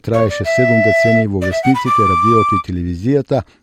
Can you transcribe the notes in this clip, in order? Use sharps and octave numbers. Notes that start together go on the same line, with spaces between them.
C#5
D5
E5
D5
E5
F#5
B5
D6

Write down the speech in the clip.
траеше 7 децени во весниците, радиото и телевизијата